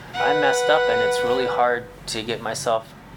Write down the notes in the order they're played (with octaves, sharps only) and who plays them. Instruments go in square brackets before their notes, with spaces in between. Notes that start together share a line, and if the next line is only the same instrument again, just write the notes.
[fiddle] B4 F#5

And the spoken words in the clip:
I messed up and it's really hard to get myself